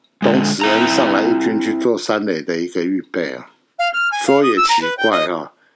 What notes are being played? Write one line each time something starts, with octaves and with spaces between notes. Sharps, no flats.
D3 G#3
C4 E4 A#5
F5
F6
G#5
F5
D#6
E6
A#5
B4
G5
D#5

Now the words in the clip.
董慈恩上来一军去做三垒的一个预备啊。说也奇怪啊，